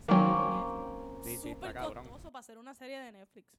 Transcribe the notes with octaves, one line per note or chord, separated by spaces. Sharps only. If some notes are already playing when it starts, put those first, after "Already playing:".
D#3 F#3 A#3 C4 C#4